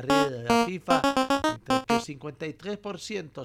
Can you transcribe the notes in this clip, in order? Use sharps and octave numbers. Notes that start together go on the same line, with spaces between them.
C#4
A#3
C4
C#4
C4
C#4
D#4
C4
A#3